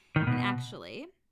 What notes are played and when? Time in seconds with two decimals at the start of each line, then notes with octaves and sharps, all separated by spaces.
0.16 D#3
0.21 A2
0.27 B2